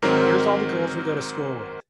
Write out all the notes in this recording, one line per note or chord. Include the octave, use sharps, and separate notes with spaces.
G#2 D#3 F#3 C4 A#4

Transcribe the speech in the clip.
here's all the girls we go to school with.